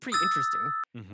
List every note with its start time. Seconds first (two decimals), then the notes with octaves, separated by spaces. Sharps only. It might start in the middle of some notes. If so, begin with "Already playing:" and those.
0.12 D#6 E6 A6